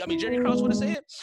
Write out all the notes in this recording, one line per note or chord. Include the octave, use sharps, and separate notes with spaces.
E4
B3
G#3
G#3